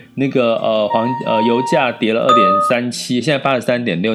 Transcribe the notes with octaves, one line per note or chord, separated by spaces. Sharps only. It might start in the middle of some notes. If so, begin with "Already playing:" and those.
A#5
D5 D#6